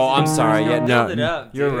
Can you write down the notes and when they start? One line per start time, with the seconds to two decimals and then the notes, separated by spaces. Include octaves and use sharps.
0.17 D#3 D#4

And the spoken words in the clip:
Oh, I'm sorry. Yeah, no, Build it up, you're dude.